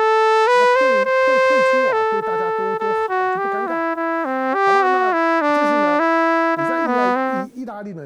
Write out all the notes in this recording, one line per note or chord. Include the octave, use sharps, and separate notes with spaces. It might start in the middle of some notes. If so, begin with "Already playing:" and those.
Already playing: A4
B4
C5
C5
A4
A4
A4
F#4
G4
E4
E4
C4
G4
F#4
E4
D4
E4
E4
B3
C4